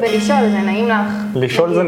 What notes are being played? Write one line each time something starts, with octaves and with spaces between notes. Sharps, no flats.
G#3 A#3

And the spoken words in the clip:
ולשאול, זה נעים לך? לשאול זה נגיד.